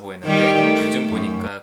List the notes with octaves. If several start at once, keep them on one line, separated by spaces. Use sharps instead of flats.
D#3 G3 G4
A3
F#2